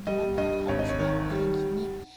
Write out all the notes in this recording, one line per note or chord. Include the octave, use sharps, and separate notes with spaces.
G3 D#5
G2 D#5
G#1 C#5
D#5
C#5
D#3 C#5
G3